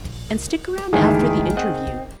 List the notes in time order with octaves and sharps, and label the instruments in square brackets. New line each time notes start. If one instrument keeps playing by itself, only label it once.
[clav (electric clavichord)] D2 G2 G#3 [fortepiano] D#3 [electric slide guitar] E3 D4 E4 [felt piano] G#4
[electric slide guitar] C4 [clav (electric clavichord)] D#5 F#5